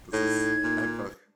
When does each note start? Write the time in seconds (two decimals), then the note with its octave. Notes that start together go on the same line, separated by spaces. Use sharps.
0.13 A2 D#4 G#6
0.64 A#2